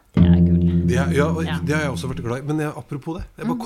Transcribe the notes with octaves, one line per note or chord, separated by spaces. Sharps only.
F2 E3